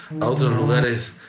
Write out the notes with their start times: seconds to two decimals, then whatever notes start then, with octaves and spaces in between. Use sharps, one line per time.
0.10 D#3
0.35 D3
0.50 B2
0.59 D3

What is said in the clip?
a otros lugares